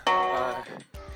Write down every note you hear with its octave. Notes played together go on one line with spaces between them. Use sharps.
F#3